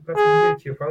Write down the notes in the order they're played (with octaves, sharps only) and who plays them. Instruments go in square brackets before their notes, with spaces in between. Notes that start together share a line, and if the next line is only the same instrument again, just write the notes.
[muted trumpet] G#4